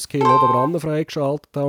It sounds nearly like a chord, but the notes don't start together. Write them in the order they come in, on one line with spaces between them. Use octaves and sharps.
A4 C5 G5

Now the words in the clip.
Skill oben dran freigeschaltet haben.